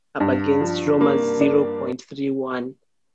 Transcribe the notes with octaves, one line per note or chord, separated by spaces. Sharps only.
G2
F3
A#3
D4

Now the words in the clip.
up against Roma's 0.31.